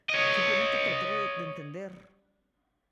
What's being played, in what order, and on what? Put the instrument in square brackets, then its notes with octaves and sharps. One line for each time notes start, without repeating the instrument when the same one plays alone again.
[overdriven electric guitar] C#5 D#5